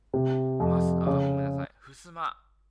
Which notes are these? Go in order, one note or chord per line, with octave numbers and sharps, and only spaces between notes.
C3
F2
C#3